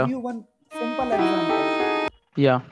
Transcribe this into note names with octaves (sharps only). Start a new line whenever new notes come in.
D#4
G4
D#4 E4 F#4
G4 A4
F#4 G#4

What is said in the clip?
give you one simple example Yeah.